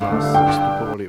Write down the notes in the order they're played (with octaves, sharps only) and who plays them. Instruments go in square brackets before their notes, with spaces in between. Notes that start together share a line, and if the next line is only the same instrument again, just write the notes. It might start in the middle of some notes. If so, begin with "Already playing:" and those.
Already playing: [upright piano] G2 F5
D3 A3
G2 G5